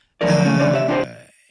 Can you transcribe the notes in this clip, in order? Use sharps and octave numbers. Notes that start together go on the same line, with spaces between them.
F3 F#3 A3 D4 A#4 D5
E3 F#3 A3 C#4
D3 E3 D4 C#5 D5
G4 E5
D4 F4 G4 A#4 C5 D#5